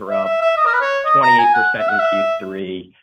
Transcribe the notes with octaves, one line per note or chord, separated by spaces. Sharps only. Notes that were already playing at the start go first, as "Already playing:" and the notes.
E5
E5
E5
D#5
A#4
B4
C#5
D#5
A#5
G#5
F#5
E5
F#5
E5